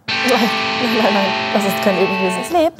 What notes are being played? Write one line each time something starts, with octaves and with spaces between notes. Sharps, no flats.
A3 G4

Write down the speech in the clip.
Nein, nein, nein, nein. Das ist kein Lebewesen. Es lebt.